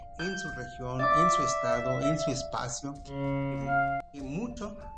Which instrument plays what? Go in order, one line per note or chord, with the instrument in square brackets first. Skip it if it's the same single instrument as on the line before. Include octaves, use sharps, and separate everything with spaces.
[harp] G6
[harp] D5 D6 [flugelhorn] E5
[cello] C#3
[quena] F5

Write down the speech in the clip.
en su región, en su estado, en su espacio, que, que mucho